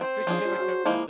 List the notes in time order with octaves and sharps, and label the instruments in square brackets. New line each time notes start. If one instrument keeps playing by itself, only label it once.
[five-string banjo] C4 [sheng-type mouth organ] C5
[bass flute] F3 [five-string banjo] C#4 D4 G#4
[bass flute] F4
F#4
[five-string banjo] F3 G#3 A#3 [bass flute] E4